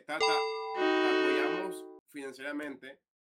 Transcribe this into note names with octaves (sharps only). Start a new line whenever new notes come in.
A4 G5 B5
D#4 F#4